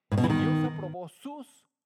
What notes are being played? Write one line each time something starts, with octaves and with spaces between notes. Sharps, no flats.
A2
B2
E3
D#3